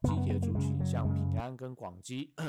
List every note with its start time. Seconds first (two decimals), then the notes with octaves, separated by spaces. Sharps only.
0.04 F#2 C#3 B3
0.17 B3
0.30 B3
0.42 A#3
0.55 F#2 C#3 G#3
0.80 F#3
1.04 F#2 C#3 G#3